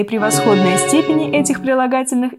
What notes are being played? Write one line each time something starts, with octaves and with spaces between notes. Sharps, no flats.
D3 F#4 C#5 F#5
C#3
D3
D3
F#3